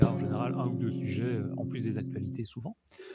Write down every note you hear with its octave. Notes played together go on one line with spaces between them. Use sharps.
C3 F3 G3 C#4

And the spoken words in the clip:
a en général un ou deux sujets euh, en plus des actualités souvent.